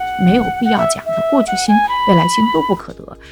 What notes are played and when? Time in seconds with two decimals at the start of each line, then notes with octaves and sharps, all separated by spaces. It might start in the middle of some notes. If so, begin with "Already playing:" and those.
Already playing: F#5
0.65 F#5
0.78 E5
1.06 E5
1.47 F#5
1.68 G#5
1.89 B5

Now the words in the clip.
没有必要讲的。过去心、未来心都不可得。